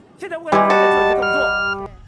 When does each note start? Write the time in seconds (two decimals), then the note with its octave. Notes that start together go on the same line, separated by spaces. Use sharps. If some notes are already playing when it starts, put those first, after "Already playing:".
0.52 E3 G3 G#3 G4 D#5
0.70 F#4 A5
1.22 F6